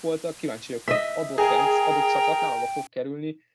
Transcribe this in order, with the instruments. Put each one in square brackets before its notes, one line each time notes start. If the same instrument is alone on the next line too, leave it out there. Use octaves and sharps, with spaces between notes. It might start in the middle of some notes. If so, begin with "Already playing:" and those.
[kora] D#5 E5 [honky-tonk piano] B6
[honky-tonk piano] G#4 [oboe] A#4 [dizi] G5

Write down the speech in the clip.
voltak, kíváncsi vagyok, hogy adott, rendsz, adott csapatnál, ahova fog kerülni,